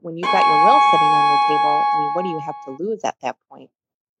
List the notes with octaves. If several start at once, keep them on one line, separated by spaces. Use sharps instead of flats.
G#5 C#6